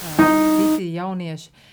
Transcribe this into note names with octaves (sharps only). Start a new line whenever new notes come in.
D#4